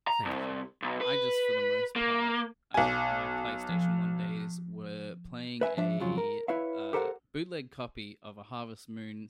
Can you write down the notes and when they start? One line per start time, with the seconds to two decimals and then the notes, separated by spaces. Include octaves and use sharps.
0.07 A#5
0.25 C2
0.82 B1
1.01 B4
1.96 A#3
2.74 B1 G#5
3.69 F3
5.61 B4 E5 G#5
5.77 F3 D4 E5
6.00 F2 C#3 F#3 F4
6.18 A#4
6.48 E4 B4 C#5 E5 F5
6.93 G4 A4 A#4 C5 D#5 F#5